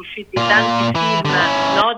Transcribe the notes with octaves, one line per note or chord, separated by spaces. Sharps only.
A#2 F4
E3 E4
D3 B3
C#4 E4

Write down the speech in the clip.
usciti tanti film no,